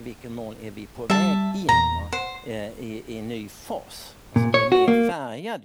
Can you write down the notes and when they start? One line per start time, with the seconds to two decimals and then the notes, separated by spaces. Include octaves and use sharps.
1.10 G3 E5 A5
1.69 E2 A#2 A#5
2.12 C5 F#5
4.36 A#2
4.54 C#5
4.72 F#4
4.88 A#3